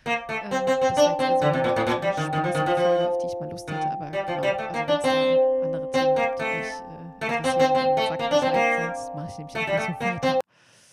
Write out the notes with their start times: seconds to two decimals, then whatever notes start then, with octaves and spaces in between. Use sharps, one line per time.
0.06 A#3
0.29 A3
0.51 C4
0.67 C4
0.81 C4
0.97 D4
1.19 C4
1.42 D3
1.53 C3
1.64 A#2
1.76 A2
1.87 A#2
2.02 G3
2.17 D#3
2.33 D#3
2.44 F3
2.55 D#3
2.66 F3
2.77 F3
3.68 D#3
4.13 G3
4.28 F3
4.43 G3
4.58 A3
4.74 A#3
4.88 D4
5.04 C4
5.94 C4
6.16 A#3
6.39 A3
7.21 A3
7.29 A#3
7.44 C4
7.60 C4
7.75 C4
7.97 A3
8.19 A#3
8.31 D4
8.42 C4
8.54 A#3
9.55 A3
9.67 G3
9.77 A3
10.00 A#3
10.23 C4